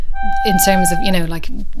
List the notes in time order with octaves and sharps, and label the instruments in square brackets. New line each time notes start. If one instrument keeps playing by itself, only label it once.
[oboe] G5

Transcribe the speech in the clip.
in terms of you know like